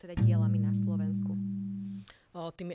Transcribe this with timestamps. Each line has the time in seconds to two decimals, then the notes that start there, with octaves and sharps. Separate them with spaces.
0.17 A2 G3